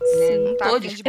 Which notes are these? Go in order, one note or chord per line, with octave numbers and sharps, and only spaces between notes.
B4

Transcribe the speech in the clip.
né? Sim? Não tá tô disposta.